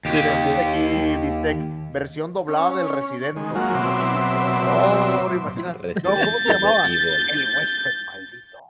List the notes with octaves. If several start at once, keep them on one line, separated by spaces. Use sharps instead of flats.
D#2 G4
C#4
D#3 G#3
F#3 G#3 A#3 F4 F#4
B2 F#3 C4 E5 C6 D6
G6 A6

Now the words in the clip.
Sí, Dice, también. dice aquí Bistec, versión doblada del Residento. Ay, qué horror, imagina. No, ¿cómo se llamaba? Evil. El huésped maldito.